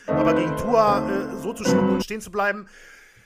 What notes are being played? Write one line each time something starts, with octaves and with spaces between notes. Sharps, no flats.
D#2 D#3 A3 C4 D#5
C5
B4
C5
D#2 D#3 A3 C4
G2 F#3 C4 B4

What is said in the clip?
Aber gegen Tua äh, so zu schlucken und stehen zu bleiben,